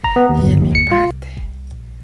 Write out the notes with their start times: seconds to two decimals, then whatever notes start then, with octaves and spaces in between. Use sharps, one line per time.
0.04 A#5
0.16 B3
0.29 D#2
0.44 G1
0.61 D#2
0.75 C#7
0.92 F4